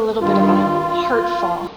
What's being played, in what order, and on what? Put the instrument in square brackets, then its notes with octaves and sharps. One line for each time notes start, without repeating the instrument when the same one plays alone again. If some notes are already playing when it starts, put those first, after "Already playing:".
[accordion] G2 D#3 G3 F4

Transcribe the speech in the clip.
little bit of a heart fall